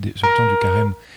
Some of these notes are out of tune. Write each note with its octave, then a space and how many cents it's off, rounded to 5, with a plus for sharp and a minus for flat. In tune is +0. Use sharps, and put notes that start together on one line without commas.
A#4 +15